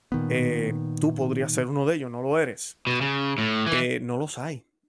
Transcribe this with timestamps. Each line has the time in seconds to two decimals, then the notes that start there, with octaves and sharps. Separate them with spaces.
0.12 A#2 D#3 B3
2.87 B2
3.01 C#3
3.38 A2
3.67 E3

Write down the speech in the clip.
Eh, tú podrías ser uno de ellos, no lo eres. Eh, no los hay,